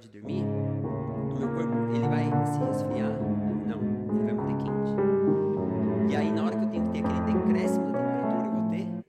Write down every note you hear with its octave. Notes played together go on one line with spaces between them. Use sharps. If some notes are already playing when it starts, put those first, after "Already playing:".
G#2 C#3
C#3
D#2 A2
C#3
A#2 A#3
A#3
D3
D3
G#2 C4
D2 A2
D2 G#2
D2
G#2 B2
A2 G#3
C#2 G#2
G#2 G#3
G3
D#3
F#2 A2
G3
A3
A3
F2 A2
F2
F#3
C#4
B2 C#4
A3
A2 F3